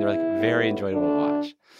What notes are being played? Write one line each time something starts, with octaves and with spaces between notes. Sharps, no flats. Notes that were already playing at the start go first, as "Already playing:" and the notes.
Already playing: E2 E4
A2 E3 G3 B3
D2 D3 A3 D4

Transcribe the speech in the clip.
They're like very enjoyable to watch.